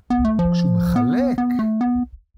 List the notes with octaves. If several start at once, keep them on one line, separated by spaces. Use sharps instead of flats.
B3
A3
F3
B3
B3
A3
B3